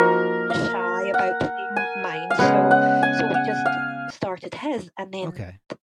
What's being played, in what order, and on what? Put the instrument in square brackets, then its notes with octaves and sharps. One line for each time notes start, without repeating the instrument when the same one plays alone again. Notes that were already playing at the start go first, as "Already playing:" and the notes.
Already playing: [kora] F3 A#3 D#4 F#4 [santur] A#4
[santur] F5
F#5
G#5
F5
[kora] C#3 G#3 B3 [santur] F#5
[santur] F#5
G#5
F#5
F5